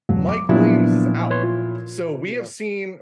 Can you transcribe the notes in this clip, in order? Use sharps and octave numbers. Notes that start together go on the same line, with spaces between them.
E1 F#3
D6
A#2 F3 F#3 B3 D4 E4
B4 C#5 C6
F4